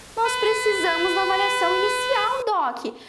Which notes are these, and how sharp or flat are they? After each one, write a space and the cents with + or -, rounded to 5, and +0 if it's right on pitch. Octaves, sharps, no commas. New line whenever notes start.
B4 +25